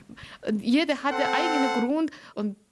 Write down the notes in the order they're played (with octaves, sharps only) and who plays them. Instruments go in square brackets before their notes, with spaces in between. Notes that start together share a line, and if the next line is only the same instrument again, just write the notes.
[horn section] C4 A4 C5 F#5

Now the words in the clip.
Jeder hat den eigenen Grund und